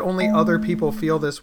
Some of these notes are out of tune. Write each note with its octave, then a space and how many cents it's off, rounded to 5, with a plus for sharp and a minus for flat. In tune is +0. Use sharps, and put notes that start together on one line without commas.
A3 -40 D#5 +0